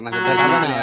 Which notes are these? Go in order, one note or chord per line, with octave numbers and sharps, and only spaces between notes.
F#3
F#3
F#3
E3